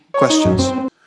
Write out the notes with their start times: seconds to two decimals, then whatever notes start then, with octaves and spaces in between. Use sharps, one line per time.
0.14 C#5
0.30 D#4
0.45 F#2
0.59 C4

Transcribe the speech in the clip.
questions.